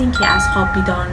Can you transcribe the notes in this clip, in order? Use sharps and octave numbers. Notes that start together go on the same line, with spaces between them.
F6
G#5
F6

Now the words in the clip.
اینکه از خواب بیدار